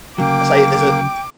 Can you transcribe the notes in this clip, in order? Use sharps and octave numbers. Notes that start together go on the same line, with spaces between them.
D2 C#3 F#3 A#3 G5 D6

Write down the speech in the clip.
Say there's a